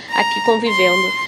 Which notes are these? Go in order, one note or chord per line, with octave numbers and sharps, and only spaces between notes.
A#5
C6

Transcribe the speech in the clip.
aqui convivendo